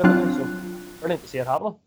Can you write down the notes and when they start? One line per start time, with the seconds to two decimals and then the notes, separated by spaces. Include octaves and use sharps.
0.04 F#3 C4 D4 F4 F#6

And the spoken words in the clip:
of it now. So brilliant to see it happening.